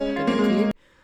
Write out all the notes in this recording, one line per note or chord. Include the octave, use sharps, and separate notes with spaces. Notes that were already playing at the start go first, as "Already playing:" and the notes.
Already playing: G#3 C#4
F4
A#3
G#3